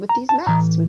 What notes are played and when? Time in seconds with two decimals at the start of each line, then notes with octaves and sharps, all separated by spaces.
0.09 A#5
0.29 A5
0.47 A2 E3 A#5